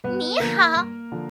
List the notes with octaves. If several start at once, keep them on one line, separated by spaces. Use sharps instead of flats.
G2 B3 B4
D3 F3 A#3 A#4
G2
D3 F3